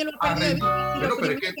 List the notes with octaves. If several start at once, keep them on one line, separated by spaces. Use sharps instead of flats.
C2
F#4 D5 D#6